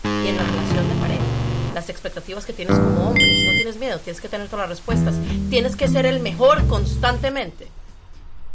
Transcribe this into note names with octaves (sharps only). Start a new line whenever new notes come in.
G#2
A#1 G2
F2 A2 C#3 F3
C#2 A#2
A1 G2
C7 G7
E2 E3
D#2 G3
E3 C4
C2 A2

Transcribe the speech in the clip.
y en la relación de pareja. Las expectativas que tienes como hombres. No tienes miedo, tienes que tener todas las respuestas. Tienes que ser el mejor constantemente.